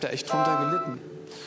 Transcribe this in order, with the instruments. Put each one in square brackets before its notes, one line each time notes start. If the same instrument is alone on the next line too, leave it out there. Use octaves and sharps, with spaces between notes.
[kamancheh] C4 [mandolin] E5